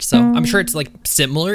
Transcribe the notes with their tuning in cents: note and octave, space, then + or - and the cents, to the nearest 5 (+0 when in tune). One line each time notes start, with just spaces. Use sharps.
A#3 +40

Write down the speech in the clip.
So I'm sure it's like similar.